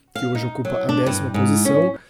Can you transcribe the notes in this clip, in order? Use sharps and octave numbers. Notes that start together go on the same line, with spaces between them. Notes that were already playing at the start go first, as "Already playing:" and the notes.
F5
D#4
F#3
D4
G2
G#2
C#4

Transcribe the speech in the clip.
que hoje ocupa a décima posição,